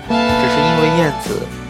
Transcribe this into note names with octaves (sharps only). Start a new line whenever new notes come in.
A#3 A4 B4 E5 F5 G#5 A5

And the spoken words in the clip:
只是因为燕子